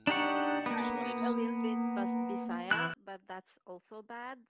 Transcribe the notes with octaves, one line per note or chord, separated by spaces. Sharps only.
D4 D#4 G4 F#5 C#6
A#3 B3
E3 E4 F#6